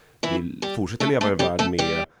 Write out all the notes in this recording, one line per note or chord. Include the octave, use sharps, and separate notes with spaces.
E3 E4
G3 G4
A3 A4
A3 A4
G3 G4
A3 A4
G3 G4